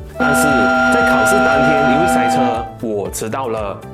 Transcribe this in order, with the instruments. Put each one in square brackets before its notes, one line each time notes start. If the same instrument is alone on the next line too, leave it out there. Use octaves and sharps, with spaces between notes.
[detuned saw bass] B3 [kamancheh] E5 [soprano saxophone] G5 [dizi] F6